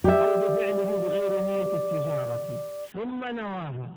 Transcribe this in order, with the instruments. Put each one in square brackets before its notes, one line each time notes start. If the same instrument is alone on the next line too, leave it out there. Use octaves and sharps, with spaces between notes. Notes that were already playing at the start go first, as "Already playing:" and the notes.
[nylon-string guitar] G4 E5 [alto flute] D5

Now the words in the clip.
أو بفعله بغير نية التجارة. ثم نواها.